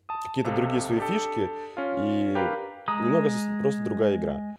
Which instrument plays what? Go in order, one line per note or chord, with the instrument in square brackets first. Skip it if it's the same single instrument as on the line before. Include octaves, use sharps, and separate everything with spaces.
[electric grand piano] A5 D#6
B1 C3 A4 F5
D4 G4 A4
C#4 F4
D4 G4 A#4 B4 F5
[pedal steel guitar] G#3 A#5 D#6